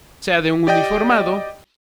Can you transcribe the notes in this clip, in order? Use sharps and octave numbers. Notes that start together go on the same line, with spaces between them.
G4 D5 D#5 G5